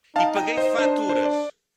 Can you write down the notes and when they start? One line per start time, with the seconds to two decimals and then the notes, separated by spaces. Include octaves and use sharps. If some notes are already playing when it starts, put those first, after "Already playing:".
0.16 D#4 F5 A5
0.36 D#5 G5
0.57 C5 D#5
0.78 D4 C5 D#5
1.09 C5
1.25 D5